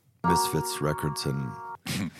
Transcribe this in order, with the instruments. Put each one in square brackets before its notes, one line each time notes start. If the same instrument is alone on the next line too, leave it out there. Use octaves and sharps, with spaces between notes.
[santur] A#3 F#4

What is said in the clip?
Misfits records and